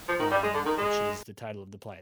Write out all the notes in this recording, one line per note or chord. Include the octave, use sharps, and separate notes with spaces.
F3
D#3
G3
G#3
D3
D#3
G#3